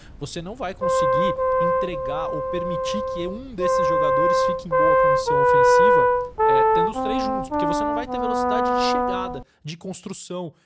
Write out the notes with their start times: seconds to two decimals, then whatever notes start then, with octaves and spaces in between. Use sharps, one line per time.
0.82 C5
1.38 C5
1.93 C5
3.61 C5
4.72 C5
5.28 B4
6.39 A4
6.95 C4
7.51 D4
8.07 B3